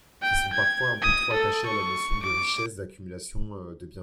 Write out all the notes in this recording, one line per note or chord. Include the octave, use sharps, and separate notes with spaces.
G5
G#6
D#6
A4
C#6
D6